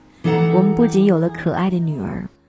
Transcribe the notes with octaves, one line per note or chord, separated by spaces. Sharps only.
E3 D#4 A4 A#4 F#5 A#5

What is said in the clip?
我们不仅有了可爱的女儿，